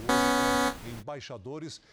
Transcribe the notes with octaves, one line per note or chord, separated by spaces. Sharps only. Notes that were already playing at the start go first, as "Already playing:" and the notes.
B3 C#4